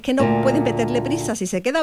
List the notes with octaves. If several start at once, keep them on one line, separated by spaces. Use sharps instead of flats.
D2 A#2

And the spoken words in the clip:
que no pueden meterle prisa. Si se queda